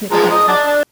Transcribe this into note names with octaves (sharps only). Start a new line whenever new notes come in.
F3 G#3 A#5
D#5
D5 A5
D4